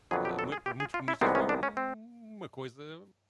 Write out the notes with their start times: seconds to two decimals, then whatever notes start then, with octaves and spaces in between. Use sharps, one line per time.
0.11 F2 D3 F#3 B3 G#4
0.25 G4
0.39 A4
0.52 G#4
0.66 G4
0.80 G#4
0.94 F4
1.08 E4
1.21 C2 C3 D#3 G#3 B3 C4
1.35 C#4
1.49 D4
1.63 C#4
1.77 C4